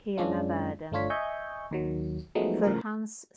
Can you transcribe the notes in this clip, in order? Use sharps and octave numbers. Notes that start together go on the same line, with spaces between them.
F#2 G#3 C#4 D4 F4
G1 A3 D4 F4 C#5 B6
D#5 E5 G#5 C#6 G6
D#2 D#3 F#3
F3 F#3 G#3 A3 B3 D#4
A2 C#3 F3 A#4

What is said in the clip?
hela världen. För hans